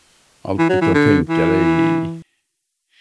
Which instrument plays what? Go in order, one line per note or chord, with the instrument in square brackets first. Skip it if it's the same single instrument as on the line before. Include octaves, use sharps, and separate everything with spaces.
[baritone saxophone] E3
F#3
E3
D3
E3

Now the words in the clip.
allt du kan tänka dig